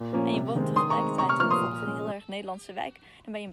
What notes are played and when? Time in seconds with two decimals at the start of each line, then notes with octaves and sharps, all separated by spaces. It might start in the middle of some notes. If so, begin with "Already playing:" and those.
Already playing: A#2
0.13 F3 A#3 C#4
0.33 C3
0.55 D#3 G#3 C4
0.76 D#3 C6 D#6
0.90 A#5 C#6
0.98 G#3 C4
1.18 C3 A#5 C#6
1.29 C#6 F6
1.40 F3 C#6 F6
1.43 A#3
1.50 C6 D#6
1.61 A#2
1.82 G#3 C#4